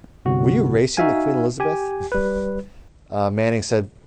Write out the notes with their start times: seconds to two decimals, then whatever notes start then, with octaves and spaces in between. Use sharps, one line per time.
0.25 G1 C2 C3 F#4
0.97 D#4 F#4 E5 F5 G#5
1.60 G4 G#5
2.12 G3 B4